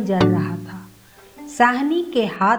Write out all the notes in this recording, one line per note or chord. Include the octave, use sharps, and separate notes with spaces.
A2 F#3 A3 D4 F#4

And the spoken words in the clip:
जर रहा था। साहनी के हाथ